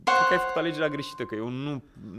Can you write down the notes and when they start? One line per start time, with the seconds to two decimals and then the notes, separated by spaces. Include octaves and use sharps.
0.07 C5 C#5 F#5